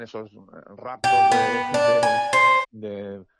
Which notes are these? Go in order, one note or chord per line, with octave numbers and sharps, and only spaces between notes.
G4
B3
D4
G#5
C5